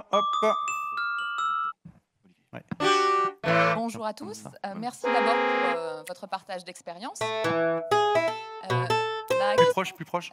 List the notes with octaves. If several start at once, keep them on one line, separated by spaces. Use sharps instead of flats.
D6
D#6
D#6
E7
F6
F#7
E6
D4 F#4 G4
A2 E3 A3
A#3 C4 G#4 B4 C5 A#5
A3
E3
G#4
E4
A4
B2
A4
C5
B4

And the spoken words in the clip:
Hop. Bonjour à tous. Euh, merci d'abord pour euh, votre partage d'expérience. Euh, plus question... proche, plus proche.